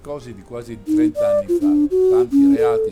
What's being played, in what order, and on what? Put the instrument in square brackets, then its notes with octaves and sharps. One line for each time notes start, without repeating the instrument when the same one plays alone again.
[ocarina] D#4
D5
F4
D4
F#4
C#4
A4